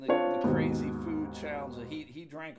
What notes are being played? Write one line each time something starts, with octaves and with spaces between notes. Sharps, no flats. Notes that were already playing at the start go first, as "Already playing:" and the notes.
C4 D4 F4 C#5
D#2 G#2 B2